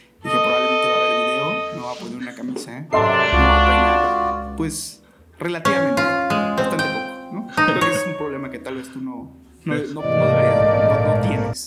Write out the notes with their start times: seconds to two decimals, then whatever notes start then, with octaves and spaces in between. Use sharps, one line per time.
0.24 A4 D#5
2.93 F#2 C3 F#3 D4 A4 E5 C6 C7
3.33 C#2 F4 F#4 D5
5.65 C#4
5.97 F4
6.30 G#3
6.57 C4
6.79 G5
7.57 D#4
7.81 C#5
10.01 G#2 C3 E3 A3 A#3 D5 D#5
10.60 A#1 B2